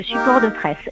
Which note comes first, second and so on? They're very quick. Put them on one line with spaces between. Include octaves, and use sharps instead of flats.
A#3 G4 D#4 A#4